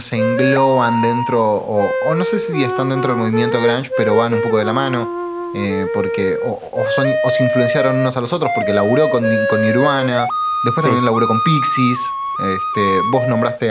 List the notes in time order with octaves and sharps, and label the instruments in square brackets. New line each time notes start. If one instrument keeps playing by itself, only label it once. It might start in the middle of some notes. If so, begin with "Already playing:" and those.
[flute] C5
C#5
A#5
C5
A#4
F#4
F#4
A4
A#4
C5
A#4
A#4
A4
F#4
F4
A4
A#4
C5
C#5
D#5
F5
D#5
C#5
C5
D#5
F#5
D#6
C#6
C#6
D#6
C#6
D#6
C#6
D#5